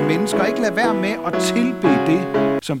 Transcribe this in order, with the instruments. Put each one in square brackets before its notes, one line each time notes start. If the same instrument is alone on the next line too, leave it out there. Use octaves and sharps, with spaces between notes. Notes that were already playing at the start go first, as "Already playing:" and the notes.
Already playing: [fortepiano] C#3 G#3 B3 F#4
E3 G#3 C#4 E4
E3 B3 E4
F#3 E4
C#3 G#3 C#4 F#4
C#3 G#3 C#4 E4